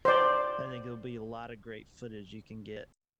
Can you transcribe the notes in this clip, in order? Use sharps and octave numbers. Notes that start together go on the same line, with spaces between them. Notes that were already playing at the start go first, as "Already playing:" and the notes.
C5 D5